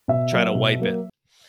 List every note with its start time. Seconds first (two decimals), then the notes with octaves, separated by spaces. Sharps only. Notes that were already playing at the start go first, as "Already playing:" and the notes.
0.08 B2 E5
0.32 F#3 A#3
0.55 B2
0.78 F#3 A#3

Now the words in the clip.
try to wipe it.